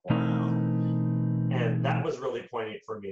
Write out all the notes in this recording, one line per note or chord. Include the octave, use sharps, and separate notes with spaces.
B2 E3 A3 C4 D#4 A#4